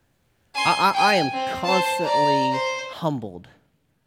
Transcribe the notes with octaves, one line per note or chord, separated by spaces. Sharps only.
G#5 C6
G5 G#5
C4
C5 A5
D5 A#5
C5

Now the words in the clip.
I, I, I am constantly humbled